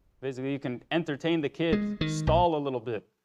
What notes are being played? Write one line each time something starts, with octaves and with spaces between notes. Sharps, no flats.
G#3
D#3
B1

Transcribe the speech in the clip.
Basically, you can entertain the kid, stall a little bit